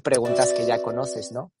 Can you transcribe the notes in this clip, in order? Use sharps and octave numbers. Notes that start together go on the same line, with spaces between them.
C4 F#4 B4 D5 E5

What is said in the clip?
preguntas que ya conoces, ¿no?